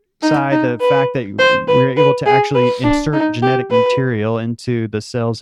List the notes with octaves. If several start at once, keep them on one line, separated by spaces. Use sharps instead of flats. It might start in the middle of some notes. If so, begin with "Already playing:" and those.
D#4
D#4
B4
C5
B4
B4
G#4
B4
D4
D#4
G4
B4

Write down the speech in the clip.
side, the fact that we were able to actually insert genetic material into the cells